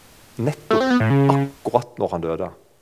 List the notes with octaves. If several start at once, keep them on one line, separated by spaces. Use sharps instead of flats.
A3
C4
B3
A2
C#3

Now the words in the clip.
Nettopp akkurat når han døde.